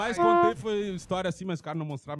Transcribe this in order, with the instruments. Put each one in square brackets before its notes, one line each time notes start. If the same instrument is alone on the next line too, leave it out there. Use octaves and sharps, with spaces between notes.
[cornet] F4